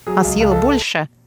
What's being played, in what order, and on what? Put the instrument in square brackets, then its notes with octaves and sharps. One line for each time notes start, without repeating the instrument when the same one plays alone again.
[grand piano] F#3 G#4
C#2
C#2
A4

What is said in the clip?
а съел больше—